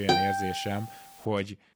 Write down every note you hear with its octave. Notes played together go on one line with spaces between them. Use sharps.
G5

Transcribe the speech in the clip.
olyan érzésem, hogy